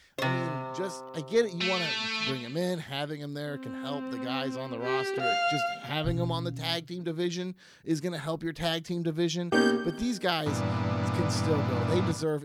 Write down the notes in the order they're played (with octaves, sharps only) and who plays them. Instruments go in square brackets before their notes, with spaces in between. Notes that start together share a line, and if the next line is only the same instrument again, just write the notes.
[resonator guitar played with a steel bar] C3 C5
[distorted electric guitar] A3
[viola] C4
G4
F5
[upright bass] B2 C#4
[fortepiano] B2 C#4 D#4 [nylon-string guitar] A#3 [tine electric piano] G4 [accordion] G6
[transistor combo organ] G2 A#2 E3 B3 D4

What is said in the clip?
I mean, just I get it. You want to bring them in, having them there can help the guys on the roster. Just having them on the tag team division is going to help your tag team division. But these guys can still go. They deserve.